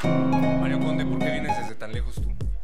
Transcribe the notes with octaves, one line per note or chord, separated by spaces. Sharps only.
C#3 E3 C4 D#5 F#5
G#5
D#5 F#5
D#5 F#5
D#5 F#5
G#5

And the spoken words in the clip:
Mario Conde, ¿por qué vienes desde tan lejos tú?